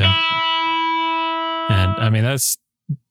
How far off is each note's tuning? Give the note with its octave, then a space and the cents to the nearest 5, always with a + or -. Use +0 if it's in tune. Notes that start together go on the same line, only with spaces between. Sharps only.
E4 -10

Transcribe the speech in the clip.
Yeah. so. and i mean that's